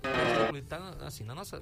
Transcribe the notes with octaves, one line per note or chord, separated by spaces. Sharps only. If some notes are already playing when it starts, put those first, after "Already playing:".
C3
B2
A#2
A2